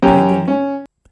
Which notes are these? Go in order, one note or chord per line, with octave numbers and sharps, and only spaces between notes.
F#2 C#4 G4 G5 A#5
C#4